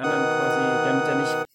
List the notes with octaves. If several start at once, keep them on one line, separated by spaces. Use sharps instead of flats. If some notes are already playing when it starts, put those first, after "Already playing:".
B2 D#3 F#5 D#6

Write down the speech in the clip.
anderen quasi, damit er nicht